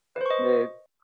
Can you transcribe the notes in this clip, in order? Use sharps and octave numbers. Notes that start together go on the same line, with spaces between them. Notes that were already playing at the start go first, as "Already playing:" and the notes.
B4 C5 D#5 C#6